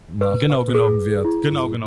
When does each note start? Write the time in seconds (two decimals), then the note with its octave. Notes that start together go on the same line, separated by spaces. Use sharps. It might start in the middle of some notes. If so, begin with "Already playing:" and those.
0.21 B4
0.75 G#4
1.25 E4